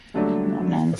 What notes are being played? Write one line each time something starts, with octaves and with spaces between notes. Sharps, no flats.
D#2 D3 F#3 G3 A3 D4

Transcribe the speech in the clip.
No manches.